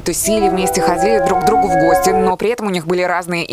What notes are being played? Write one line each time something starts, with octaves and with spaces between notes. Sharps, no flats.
E4 E5
G4 F#5
F#5
B4 G5
E4 G5
C#5 G5
F4
A#4 F#5
C#4
C#5
F4
A4